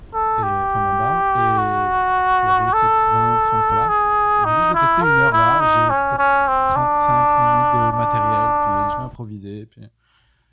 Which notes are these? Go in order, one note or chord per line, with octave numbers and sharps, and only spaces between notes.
A4
G4
F#4
A4
G#4
D#4
E4
A#4
E4
D#4
C#4
C#4
C4
D4
D4